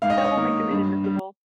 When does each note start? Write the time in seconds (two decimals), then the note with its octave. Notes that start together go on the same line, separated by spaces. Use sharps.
0.02 G#2 F5
0.10 D#5
0.17 C#5
0.24 D#5
0.36 D#3 A#3
0.71 G2
1.04 G3